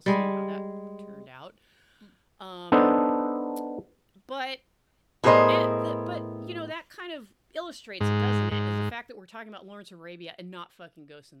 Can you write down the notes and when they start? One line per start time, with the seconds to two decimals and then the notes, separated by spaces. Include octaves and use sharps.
0.06 G3 G#3
2.72 B3 D4 D#4 A4 C5
5.24 A2 B3 G#4 A#4 C5 D#5
8.00 G#2
8.51 G#2